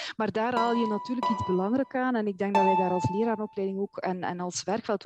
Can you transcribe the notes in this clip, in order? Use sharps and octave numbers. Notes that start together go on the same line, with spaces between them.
B5
B5
A5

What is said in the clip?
Maar daar haal je natuurlijk iets belangrijks aan. En ik denk dat wij daar als leraaropleiding ook en, en als werkveld